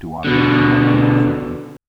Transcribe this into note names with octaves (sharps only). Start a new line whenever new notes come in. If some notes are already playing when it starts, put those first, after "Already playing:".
B2 D3